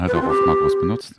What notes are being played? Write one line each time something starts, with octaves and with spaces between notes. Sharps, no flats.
B4
F4
C4
G4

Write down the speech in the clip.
halt auch oft Makros benutzt.